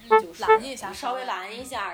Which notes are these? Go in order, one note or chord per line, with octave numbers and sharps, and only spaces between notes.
A4
A4